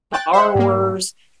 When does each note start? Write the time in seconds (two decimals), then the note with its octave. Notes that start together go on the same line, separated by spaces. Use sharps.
0.13 G5 F#6 A6
0.33 C5 E5 F#5
0.55 G#2 A#3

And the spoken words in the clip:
borrowers,